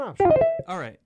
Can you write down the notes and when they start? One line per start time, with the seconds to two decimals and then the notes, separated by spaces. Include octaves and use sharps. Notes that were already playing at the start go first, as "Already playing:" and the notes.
0.20 G4
0.25 F4
0.31 D#5
0.36 C5
0.41 E5